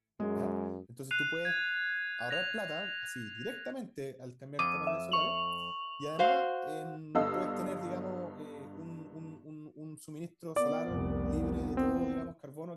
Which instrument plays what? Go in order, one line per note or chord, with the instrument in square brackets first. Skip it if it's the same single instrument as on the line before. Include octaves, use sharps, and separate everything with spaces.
[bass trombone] F#2 [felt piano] G#3
[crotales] F#6 C7 D#7 F7
G#6
A#6 F7
[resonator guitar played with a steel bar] F2 [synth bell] D6 D#7
[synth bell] E5
C#6 F7 F#7
[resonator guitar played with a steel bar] F#4 C5 F5
[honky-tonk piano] G1 G2 A4 D#5 F5 E6
[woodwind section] A#2 B3 [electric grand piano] D5 D6
[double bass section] F1 C2
[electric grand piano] C4